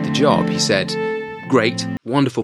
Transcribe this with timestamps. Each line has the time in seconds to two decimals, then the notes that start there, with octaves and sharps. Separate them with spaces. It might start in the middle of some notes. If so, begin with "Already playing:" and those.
Already playing: D3 F3 A3 C4
0.38 A4
0.89 A4
1.39 A2 F3 C4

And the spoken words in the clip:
the job he said great wonderful